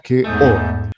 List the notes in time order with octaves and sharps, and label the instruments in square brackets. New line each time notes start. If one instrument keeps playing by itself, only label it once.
[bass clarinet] E2 [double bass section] G#2 [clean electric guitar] A3 [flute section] D#4 G#5 G6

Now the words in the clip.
que o